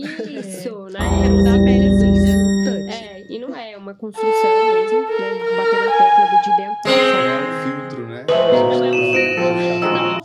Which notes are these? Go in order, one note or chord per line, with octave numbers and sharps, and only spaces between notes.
A#1 E2 G3 A#6
A#6
A4
A#4
A#4
G#5
G#3 C4
G#3 A3 C4 B4 F#7
B2 D#3 A#3
D#7 E7
G#2 A#6 D7 E7
F3 C4 G4 A4
D#3 G#3 F#4 E6